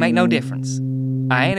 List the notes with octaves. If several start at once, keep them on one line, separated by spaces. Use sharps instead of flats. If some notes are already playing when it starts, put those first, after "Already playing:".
Already playing: A#2
C3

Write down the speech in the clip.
make no difference. I ain't